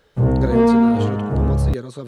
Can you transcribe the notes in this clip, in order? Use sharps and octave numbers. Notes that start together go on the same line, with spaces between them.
C2
A#3
G#2
C#2